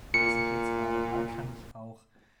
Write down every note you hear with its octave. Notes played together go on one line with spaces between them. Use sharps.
A#2 C#7